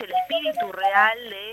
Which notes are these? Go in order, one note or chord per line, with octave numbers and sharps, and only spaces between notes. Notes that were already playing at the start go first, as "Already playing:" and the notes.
F#5
E5
D#5
F5
G5
G5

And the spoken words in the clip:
el espíritu real de